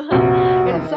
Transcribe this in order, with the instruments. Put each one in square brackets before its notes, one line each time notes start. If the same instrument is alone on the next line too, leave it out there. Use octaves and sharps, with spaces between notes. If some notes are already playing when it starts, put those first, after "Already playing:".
[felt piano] F1 A#1 C3 [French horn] F#4